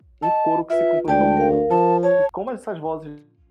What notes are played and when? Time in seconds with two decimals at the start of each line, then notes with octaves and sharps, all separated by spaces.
0.22 D#5 A5
0.70 F4 B4 E5
1.08 D2 G#3 D5 G5 A5
1.37 A#4 F5
1.71 F3 A5
2.03 C#5 A5